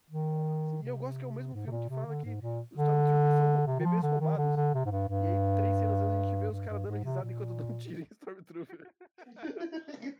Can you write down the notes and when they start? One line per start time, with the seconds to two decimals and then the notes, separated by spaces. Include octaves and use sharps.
0.10 D#3
0.83 C3
1.53 G#2
1.67 C3
1.71 A#2
1.89 C3
2.06 D3
2.25 G#2
2.42 A#2
2.77 D3
3.67 C3
3.80 D#3
3.84 F3
4.03 D3
4.20 D#3
4.38 D3
4.56 D3
4.74 C3
4.85 G#2
4.91 G2
5.09 G2
6.51 G2
6.69 G2
6.86 G#2
7.04 C3
7.23 A#2